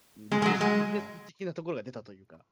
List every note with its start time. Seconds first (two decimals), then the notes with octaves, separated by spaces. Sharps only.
0.32 G#3
0.42 G#3
0.46 F#3
0.61 G#3